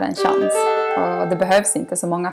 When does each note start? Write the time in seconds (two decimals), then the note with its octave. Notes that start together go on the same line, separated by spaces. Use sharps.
0.17 G4 D5
0.41 D#5
0.54 A4
0.67 F#5
0.91 G5